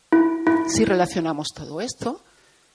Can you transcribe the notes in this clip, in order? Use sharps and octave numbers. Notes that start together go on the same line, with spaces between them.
E4
E4